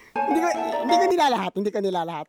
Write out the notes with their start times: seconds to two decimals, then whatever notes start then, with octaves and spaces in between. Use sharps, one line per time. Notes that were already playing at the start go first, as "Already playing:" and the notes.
0.16 C5 C#5 G#5 A5
0.31 F#5
0.54 E4 E5 G5 A5
0.72 D5 A#5
0.88 F#4 D#5 F5 A#5